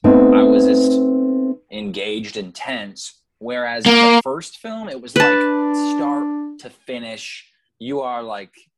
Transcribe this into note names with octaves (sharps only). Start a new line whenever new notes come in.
A3 B3 C4 D#4
A#3
D4 B4 A5